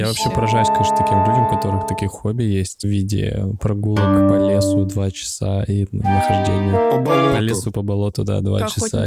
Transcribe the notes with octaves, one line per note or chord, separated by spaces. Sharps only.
C#2 G#3 A4 D#5 E5 A5
G2 D4
B3 D#4 G4 G5
A#3 E5
E3 C#4 F5 D6